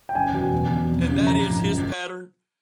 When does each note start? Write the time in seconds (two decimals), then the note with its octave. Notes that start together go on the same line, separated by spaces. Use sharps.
0.09 G5
0.15 F#1 G#5
0.33 E2 B2 F#3
0.53 E1
0.72 E2 B2
0.89 F2
1.08 C#3 E3 G3
1.27 A#1 A#5
1.46 G#2 F3
1.64 F#1